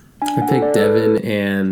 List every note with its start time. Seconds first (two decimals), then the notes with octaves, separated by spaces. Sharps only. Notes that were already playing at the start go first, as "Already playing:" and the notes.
0.22 D4 G#5
0.42 F#5
0.49 A4
0.62 D5
0.76 A4
0.83 B4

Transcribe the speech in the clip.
I picked Devon and